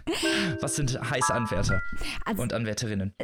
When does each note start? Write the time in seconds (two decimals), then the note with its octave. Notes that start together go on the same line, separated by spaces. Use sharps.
0.23 E4 G4 D#5 G6 F7
1.21 A5 B5 D6 E6 G#6
1.69 F6 B6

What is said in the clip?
Was sind heiße Anwärter also, und Anwärterinnen?